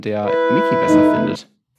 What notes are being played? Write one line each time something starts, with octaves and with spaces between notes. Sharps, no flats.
E4 B4
A3 D#4